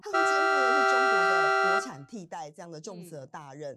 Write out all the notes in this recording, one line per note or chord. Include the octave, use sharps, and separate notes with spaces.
G4 E5 F6